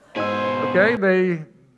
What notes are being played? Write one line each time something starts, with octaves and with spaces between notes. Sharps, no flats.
G#2 B2 C5 D#5 G#5 E6